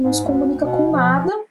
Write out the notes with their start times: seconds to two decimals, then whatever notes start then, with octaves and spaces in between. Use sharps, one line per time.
0.04 G#2
0.23 D2
0.60 B2
0.90 F3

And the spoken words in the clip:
não se comunica com nada,